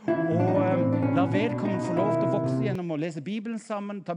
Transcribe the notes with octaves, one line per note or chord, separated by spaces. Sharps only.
E3 E4
A2
D4
D#4
E3 D4
C4
A2
D4
B2 C#4
B2
D4
B2
D#4
B2
D#4
D#3 E4
C3
C3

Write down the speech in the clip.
og um, la vedkommende få lov til å vokse gjennom å lese Bibelen sammen, ta